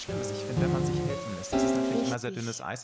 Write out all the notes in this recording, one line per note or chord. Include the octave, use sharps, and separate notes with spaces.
G#2 G3
D#2 G#2 D3 F3
C#5
A#3 C4 C#4 G4 C5 E5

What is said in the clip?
Schlimmes. Ich finde, wenn man sich helfen lässt, das ist natürlich Richtig. immer sehr dünnes Eis.